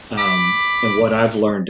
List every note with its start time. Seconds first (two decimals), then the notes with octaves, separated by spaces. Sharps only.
0.17 B5 D6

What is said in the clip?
Um, and what I've learned